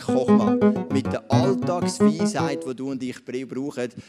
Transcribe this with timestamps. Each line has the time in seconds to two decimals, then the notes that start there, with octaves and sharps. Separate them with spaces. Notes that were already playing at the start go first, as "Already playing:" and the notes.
0.08 B3
0.28 G#3
0.41 G#3
0.47 B3
0.61 G#3
0.76 F#3
0.90 G#2
1.05 F#2
1.32 B2
1.43 C#3
1.62 C#3
1.82 F#3
2.00 G#3
2.19 G#3
2.39 E3